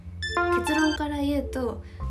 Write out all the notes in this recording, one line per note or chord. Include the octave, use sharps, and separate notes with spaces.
A6
F4
A5
G6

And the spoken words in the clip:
結論から言うと